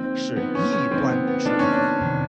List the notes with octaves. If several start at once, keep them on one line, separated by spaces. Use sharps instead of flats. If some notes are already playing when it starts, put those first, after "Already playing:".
Already playing: D3 F3 A#3 C4 D#4
D3 F3 A#3 B3 D#4
C#4
C#4
D3 F3 A#3 C4 D#4
B3
B3
D3 F3 A#3 D4 D#4
C#4
D4
F2 C3 D#3